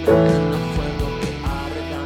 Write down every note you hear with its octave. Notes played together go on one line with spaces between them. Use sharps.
A2 E3 A4 C#5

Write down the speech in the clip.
fuego que arda